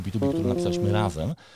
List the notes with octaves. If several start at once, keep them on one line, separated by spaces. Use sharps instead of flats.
C#3
E3
B2
F3